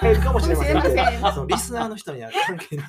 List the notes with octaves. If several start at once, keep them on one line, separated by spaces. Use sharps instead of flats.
C#2 F3 G4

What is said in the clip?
変えるかもしれませんけそのリスナーの人には関係ない。